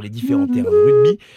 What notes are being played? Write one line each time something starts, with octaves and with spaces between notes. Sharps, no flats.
B3
C#4
B3
A#4
G#4